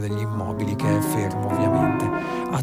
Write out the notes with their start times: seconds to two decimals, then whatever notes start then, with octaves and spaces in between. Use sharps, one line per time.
0.09 G#3
0.33 A2
0.57 C3
0.80 D#3
1.04 F#3
1.27 B3
1.50 C3 E4
1.72 D#3 F#4
1.82 F4
1.97 F#3
2.13 F4
2.21 B3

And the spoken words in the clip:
degli immobili che è fermo ovviamente a